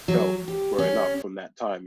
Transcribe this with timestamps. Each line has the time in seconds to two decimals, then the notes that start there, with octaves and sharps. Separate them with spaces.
0.08 F#3
0.48 G4
0.78 C#4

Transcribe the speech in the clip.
felt growing up from that time.